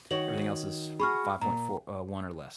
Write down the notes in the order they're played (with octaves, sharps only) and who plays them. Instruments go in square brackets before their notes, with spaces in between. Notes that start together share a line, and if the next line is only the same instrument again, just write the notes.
[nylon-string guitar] D#3 F#4 C#5 [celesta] F#7
[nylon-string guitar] F#4 G#4 [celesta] B5 C#6 F6
[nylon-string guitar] A#2 [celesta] A#5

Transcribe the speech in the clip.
Everything else is 5.4 uh, one or less.